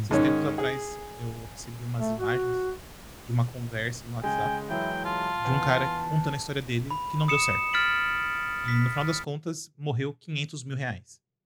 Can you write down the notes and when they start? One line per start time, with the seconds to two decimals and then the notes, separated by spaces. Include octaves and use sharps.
0.11 G#2 D#3 C#4
0.58 G#4
1.99 A3
2.19 F#4
4.24 C#3 G#3 G5 G#5
4.70 E3 F#3 G#3 E4 G5
5.05 F4 A5
5.45 E2
6.91 B5
7.28 D#6 C#7 E7
7.73 F6 A6 B6 D7 F#7
8.68 B6